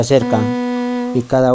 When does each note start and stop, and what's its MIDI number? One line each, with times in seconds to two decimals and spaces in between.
0.21 1.23 59